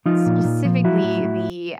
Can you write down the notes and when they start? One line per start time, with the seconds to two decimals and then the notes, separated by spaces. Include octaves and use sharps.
0.06 F3 D#4 F4
0.26 A#2
0.44 A#2
0.65 F3
0.84 F#3 E4 F#4
1.04 A2
1.24 A2